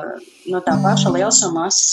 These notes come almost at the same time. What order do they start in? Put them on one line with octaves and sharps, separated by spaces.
C4 G3 D3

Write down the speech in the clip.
no tā paša lielsuma